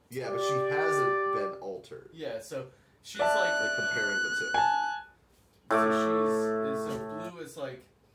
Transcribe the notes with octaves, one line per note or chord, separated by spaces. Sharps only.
G4 D5
D5 E5 A5 F#6
G#5 A5
A2 A3 D6